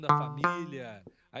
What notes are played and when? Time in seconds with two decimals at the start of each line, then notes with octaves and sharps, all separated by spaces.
0.09 D3
0.44 F3